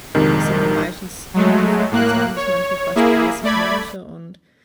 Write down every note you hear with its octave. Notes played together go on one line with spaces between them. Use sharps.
A#1 F2 C3 D#3 G#3
F#3 G#3 A3
A2 A#3 F#6
C#5
A#3 E4 G#4
A3 D5 B5 G#6